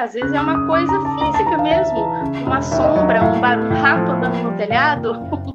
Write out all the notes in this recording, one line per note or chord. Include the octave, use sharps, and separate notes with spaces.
C#3 F#6
E6
F#2
D#6
C#3 D6
A#5
C#3
A5
D2 A#5
A5
E3 A#5
F5
D2 E5
E3
C#3
E1
D#2 E5
D#5
F#3 D#5
E5
A2 F5
A3
A2 G5
F3
A#3
G3
A#2 F5
A#2
F#1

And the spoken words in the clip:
Às vezes é uma coisa física mesmo. Uma sombra, um, bar, um rato andando no telhado, um